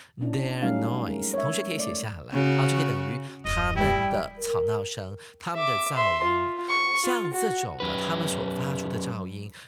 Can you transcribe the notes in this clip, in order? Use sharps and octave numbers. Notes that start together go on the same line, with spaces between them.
C#4 D4 E4
F#3 G3 A3 C#4 D#4 F5
G#3 A#4
C#5 E5
A3 D5
C#3 F#4
D#1 F#2 D#5
G3 E4 G5
A#4
E5 D6
E5 C6
F4
C#6
F4
F#4
F#2 B4